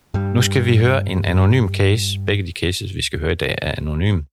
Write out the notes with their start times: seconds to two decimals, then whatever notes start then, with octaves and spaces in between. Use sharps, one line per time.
0.14 G2 G3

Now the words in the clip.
Nu skal vi høre en anonym case. Begge de cases, vi skal høre i dag, er anonym.